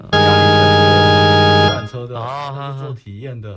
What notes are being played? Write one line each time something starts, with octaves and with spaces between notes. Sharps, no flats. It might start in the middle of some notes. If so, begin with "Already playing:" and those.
G2 D#3 G#3 G#4 F6 G#6